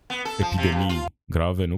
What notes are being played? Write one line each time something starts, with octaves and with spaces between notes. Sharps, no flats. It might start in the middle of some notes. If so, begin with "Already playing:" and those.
B3
A4
F3
C3
G2
F4